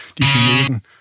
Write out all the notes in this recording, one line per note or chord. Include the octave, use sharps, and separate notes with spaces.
C#3